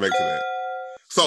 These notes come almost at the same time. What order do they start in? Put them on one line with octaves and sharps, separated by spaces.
F6 F#5 C5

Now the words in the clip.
back to that. So